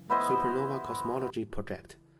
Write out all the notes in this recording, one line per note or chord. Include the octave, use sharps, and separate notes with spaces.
B3 E4 C5 D#5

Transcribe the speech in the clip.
Supernova Cosmology Project，